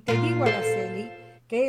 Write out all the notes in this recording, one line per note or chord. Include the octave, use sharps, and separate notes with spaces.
A#2 F4
A4 C5 F5